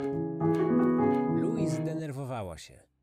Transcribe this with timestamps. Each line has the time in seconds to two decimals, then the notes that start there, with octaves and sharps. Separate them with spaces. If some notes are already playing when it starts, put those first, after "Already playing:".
Already playing: C#3 G#4
0.12 E3
0.40 E3 G#4
0.59 F#4
0.70 B3
0.79 F#4
0.98 C#3 G#4
1.27 E3
1.57 D#3